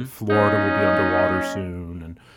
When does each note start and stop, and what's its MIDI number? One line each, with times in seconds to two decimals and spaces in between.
0.30 1.75 39
0.30 1.75 54
0.30 1.64 61
0.30 1.42 63
0.30 1.75 75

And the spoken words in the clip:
that Florida will be underwater soon, and